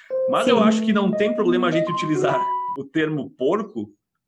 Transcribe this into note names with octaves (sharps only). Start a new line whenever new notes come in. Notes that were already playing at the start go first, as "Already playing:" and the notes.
C5
A3
D#5
B3
D#5
C6
F#4
B5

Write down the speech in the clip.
Mas Sim. eu acho que não tem problema a gente utilizar o termo porco